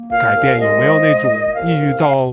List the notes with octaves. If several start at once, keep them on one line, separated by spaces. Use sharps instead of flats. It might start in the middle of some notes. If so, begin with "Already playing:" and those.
Already playing: A#3
A#2 F5
C2
G#3 D#5
F3
G#3
A#2
C2 F5
C2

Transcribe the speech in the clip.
改变？有没有那种抑郁到